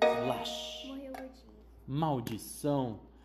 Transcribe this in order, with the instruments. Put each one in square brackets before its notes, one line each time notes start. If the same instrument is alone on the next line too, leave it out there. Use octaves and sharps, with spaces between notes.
[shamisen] A#3 F#4 D#5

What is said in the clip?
Slash! Morreu gordinho. Maldição!